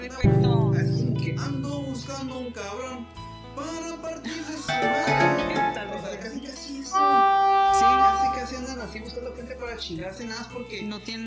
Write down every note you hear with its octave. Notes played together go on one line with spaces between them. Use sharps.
A#2 C#3 E3 G3
E5 F#5 G5 A5
A4 D5
C#3 A4 B4 E5
F3 A3 D4 C#5
D#5
C#4 A4
G5 D6